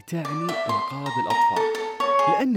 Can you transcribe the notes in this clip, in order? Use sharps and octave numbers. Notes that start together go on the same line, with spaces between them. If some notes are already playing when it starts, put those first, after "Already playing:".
D5
E5
C6
A#5
A#5
A4
A4
C#5
G#4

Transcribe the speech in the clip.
تعني إنقاذ الأطفال. لأن